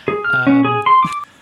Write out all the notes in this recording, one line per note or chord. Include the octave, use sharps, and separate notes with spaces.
G#4
F6
C#4
G#4
C6
D6